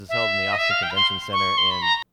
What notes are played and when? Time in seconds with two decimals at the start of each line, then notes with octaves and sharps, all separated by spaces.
0.09 E5
0.52 D#5
0.58 E5
0.71 F5
0.83 G5
0.91 B5
0.96 C6
1.33 C#6
1.58 C6
1.71 B5
1.82 A#5